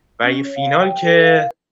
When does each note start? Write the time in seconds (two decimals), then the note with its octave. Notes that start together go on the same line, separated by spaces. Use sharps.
0.24 C#4
0.44 C#5
0.56 F5
0.80 G5
1.04 A4
1.23 F5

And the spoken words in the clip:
برای فینال که